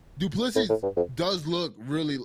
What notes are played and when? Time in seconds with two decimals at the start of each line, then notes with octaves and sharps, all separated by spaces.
0.56 A2
0.69 A2
0.83 G2
0.96 F2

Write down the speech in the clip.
Duplessis does look really.